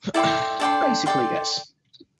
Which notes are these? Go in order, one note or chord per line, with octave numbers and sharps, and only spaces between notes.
E4 A4 D5 G5 C6
D4 A4 D5 G5 C6
A4 D5 G5 C6